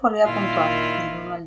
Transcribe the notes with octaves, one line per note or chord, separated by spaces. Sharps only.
A#2 D#3 E4 F4 F5